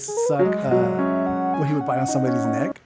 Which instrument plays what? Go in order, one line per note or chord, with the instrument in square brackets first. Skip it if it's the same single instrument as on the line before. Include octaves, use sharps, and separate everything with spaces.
[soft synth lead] G#4
A#4
B4
C#5
[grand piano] F#3
[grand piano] G#3 [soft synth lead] D#5
[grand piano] F#3 [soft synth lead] F#5
[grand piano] C#4 [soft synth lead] E5
[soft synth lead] F#5
G#5
F#5
[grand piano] D#4
C#4
D#4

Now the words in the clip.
suck, uh, when he would bite on somebody's neck.